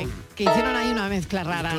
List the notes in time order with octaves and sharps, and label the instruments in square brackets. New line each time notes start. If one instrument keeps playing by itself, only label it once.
[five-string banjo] D#4 A#4 E5 [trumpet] A4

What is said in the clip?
que, hicieron ahí una mezcla rara, ¿no?